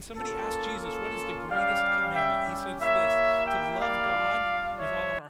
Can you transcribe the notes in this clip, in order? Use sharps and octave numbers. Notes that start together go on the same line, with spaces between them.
A#3 C#4 F4 A4
A4
G3 C#4 G4 D5 F5
E5 G5
A#3 E4 G4 C#5 E5
E5 G5
D5 F5
G3 D4 F4
C#5 E5